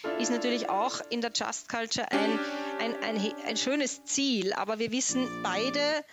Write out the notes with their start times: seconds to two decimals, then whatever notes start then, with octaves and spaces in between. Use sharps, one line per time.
0.04 D4 E4 F4 A4
2.13 C#4 D4 G4
5.09 A#1 D5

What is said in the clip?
ist natürlich auch in der Just Culture ein, ein, ein, ein schönes Ziel. Aber wir wissen beide,